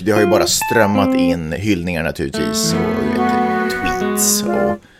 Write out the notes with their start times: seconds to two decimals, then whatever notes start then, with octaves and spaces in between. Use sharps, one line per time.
0.16 F4
0.61 A5
0.95 C4
2.34 A3
2.67 F#2 B3
3.15 F#4
4.01 G#3
4.46 F4 D5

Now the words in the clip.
det har ju bara strömmat in hyllningar naturligtvis. Mm. Och du vet, tweets och